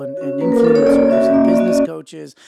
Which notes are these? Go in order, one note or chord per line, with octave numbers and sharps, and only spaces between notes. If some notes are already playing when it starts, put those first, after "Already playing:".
Already playing: C#5
C#4 F#4
A#3 B4
A#4
C#4 F#4 A4
C#5
A#3 D5
C#4 F#4 E5
A#3 D#5
D5
C#4 F#4 D#5
D5